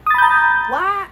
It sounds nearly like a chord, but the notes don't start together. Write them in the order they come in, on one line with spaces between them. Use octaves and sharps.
D#6 A6 B5 G6 A#5